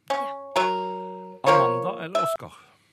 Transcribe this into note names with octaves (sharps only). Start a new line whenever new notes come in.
C#4
F#3 A#4
F3 A#3 A#4 C#5
E5